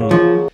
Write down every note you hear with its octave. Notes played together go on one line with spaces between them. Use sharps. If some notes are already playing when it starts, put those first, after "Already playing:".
Already playing: C#3 F#3 A#3
F3 G#3